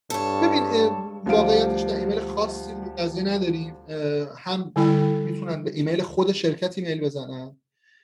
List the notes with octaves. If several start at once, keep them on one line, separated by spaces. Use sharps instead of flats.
G2 A4 C#5
D2 F3 G3 F5 D7
D3 G3 E4 A4 G5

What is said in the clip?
ببین واقعیتش نه. ایمیل خاصی قضیه نداریم. هم می‌تونن به ایمیل خود شرکت ایمیل بزنن.